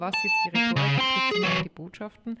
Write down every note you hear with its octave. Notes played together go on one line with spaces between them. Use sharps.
A5
A#3
C#3
C4 C6
G#4
E3 F#3